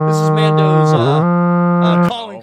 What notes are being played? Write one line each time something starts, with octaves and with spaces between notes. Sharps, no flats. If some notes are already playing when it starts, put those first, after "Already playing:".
Already playing: D#3
A#2
C#3
D#3
F3